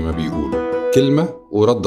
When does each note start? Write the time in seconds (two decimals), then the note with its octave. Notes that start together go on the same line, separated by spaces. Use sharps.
0.12 E2
0.32 E4
0.52 B3
0.72 B4